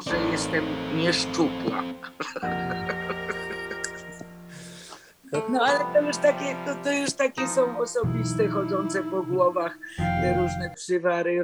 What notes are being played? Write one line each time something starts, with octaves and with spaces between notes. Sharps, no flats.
A1 D#3 C4 A4 D5
A#1 F2 C4 G4 A#4 F#5
A3
C3 F3 G3 B3
D#2 E3 F3 D#4
B2 E3 F#3 D#4 E4
F1 D#3 F3 F5 G5